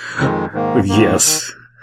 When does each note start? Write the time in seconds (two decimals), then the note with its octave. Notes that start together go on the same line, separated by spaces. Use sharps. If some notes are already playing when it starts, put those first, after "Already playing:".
0.18 F2 D#3 G#3
0.53 G#2 D#3 A#3
0.89 G#2 D#3 A#3
1.25 D#3